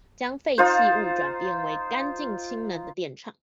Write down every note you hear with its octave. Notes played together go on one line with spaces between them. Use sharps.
D#4 F4 C5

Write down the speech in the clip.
将废弃物转变为干净氢能的电厂。